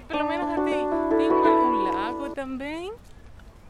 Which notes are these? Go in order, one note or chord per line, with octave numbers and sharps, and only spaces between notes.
D4
D4
D4 F#4
D4
E4
E4 A4
F#4 B4
E4 A4